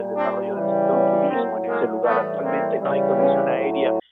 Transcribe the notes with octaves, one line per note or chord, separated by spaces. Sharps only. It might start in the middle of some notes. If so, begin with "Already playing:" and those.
Already playing: A#2 G3
C4 D4
C#3 E3 G3
B3 C#4
A2 F#3 A#3 C4
G#3 A#3
A2 E3 G3 A3 B3
A#3 C4
C#3 E3 G3
B3 C#4
A2 F#3